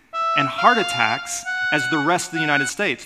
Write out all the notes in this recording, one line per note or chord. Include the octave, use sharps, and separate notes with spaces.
E5
F5
F#5
F#5